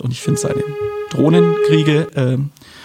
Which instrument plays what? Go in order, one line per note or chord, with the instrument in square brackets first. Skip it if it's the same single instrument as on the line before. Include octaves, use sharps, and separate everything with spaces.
[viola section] G#4
G#4